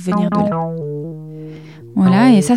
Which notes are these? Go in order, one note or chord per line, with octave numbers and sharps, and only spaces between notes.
G#3
G#3
E3
D3
E3
D#3
A#2
B2
C3
C#3
D3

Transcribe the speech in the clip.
venir de là. Voilà, et ça,